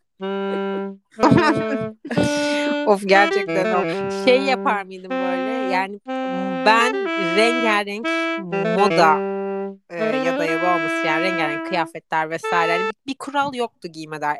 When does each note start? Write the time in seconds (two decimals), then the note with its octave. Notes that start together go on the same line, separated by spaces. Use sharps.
0.22 G3
1.19 A3
2.16 D4
3.14 E4
3.30 G4
3.47 E3
3.64 A3
3.74 G3
3.84 E3
3.94 G3
5.10 C4
6.08 C4
6.80 A4
6.93 G4
7.06 E4
8.04 E4
8.52 G3
8.64 A3
8.78 G3
8.90 E3
9.01 G3
10.00 A3
10.12 C4
10.24 C4
10.36 D4
10.48 E4
12.44 A4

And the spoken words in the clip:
of gerçekten o. Şey yapar mıydım böyle yani ben rengarenk moda e, ya dayalı olması yani rengarenk kıyafetler vesaire. Yani bir, bir kural yoktu giymeder.